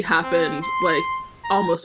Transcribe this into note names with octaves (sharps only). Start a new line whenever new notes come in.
C4
C6
A#5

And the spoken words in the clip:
happened like almost